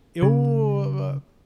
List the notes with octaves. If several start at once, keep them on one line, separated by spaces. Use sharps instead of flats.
C#3